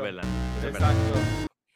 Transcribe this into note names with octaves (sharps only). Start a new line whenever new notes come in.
B1
F2 A2
G1 D#4